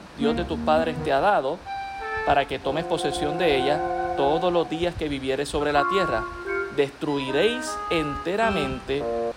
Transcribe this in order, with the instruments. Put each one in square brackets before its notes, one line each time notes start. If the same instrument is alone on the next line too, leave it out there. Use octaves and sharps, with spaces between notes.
[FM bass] A#3
C2
D#2
B3
D#3
[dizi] G5
[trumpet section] A4
[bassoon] F3 [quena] F#5
[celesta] E6
[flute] F4 [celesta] C6 C#6 F6
[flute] F4 [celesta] G4 G6 C#7
[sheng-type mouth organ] B5
D#4
G#4
[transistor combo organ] G3 [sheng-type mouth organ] E6 G6
[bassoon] A#2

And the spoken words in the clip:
Dios de tus padres te ha dado, para que tomes posesión de ella todos los días que vivieres sobre la tierra. Destruiréis enteramente